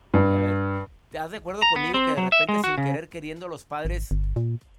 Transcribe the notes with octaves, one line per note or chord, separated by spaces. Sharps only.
G2
A#5
B3
C4
F#3
E5
G#3
F#4
C#3
G#1
G1
A#2